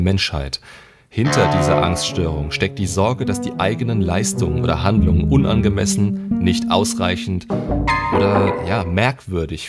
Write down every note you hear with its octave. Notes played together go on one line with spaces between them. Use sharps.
D2
C#3
G2
B3
E3
G3
B2
D#2 G#3
G3
A#3
B2 D#3 G3
A1 F#2 D3
A#5 C6 D#6 G#6 A6 C7
A#3 B3 D#4 G4 A4 B4
B3 C4 D4 F4 G4 G#4
B4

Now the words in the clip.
Menschheit. Hinter dieser Angststörung steckt die Sorge, dass die eigenen Leistungen oder Handlungen unangemessen, nicht ausreichend oder ja merkwürdig